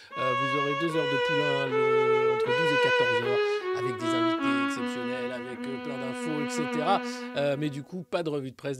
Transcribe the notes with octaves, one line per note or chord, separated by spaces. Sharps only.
C#5
B4
A4
B4
G#4
F#4
E4
C#4
B3
B3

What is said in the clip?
Euh, vous aurez deux heures de poulain entre 12 et 14 heures avec des invités exceptionnels, avec plein d'infos, etc. Mais du coup, pas de revue de presse.